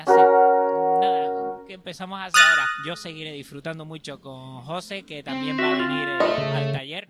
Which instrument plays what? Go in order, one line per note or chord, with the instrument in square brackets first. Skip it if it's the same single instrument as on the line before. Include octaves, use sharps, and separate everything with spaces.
[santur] C#4 F#4 A#4 A#5
[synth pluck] D#6 F6 F#6 A6 A#6
[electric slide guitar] C4
[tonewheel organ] F#4 E5
F4
[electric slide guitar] A4 E5 [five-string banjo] D#5
[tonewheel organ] C#3